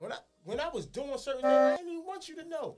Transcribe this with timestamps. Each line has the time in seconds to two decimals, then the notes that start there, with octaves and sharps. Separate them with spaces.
1.43 C4 D5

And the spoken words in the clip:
When I when I was doing certain things, I didn't even want you to know.